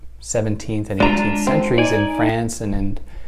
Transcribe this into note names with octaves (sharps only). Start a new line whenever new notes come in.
G#3 D4 F4 D5 A#5
C4
D#4 D5 G#5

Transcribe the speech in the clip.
17th and 18th centuries in France and in